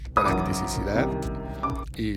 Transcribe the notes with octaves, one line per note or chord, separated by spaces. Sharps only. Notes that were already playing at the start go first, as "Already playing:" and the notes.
D#6
G#1 F#2 C#3 E3 D6
C2 C3 D#3
C#3 D6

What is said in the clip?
practicidad y